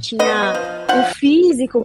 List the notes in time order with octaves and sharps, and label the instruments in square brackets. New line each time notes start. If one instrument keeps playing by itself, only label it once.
[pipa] B3 D#5
F3
F3 F#5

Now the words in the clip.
Tinha um físico